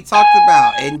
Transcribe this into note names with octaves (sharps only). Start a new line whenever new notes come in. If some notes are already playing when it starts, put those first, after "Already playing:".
G#5